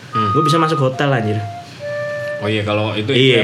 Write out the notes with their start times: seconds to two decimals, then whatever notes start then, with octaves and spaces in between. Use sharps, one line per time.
0.13 D#6
0.93 F5
1.80 D5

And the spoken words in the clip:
Hmm. Gue bisa masuk hotel anjir. Oh iya kalau itu Iya.